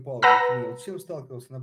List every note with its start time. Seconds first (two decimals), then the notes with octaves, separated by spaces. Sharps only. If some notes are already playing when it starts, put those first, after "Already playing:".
0.22 B4 F#5 A5 A#5 E6 A#6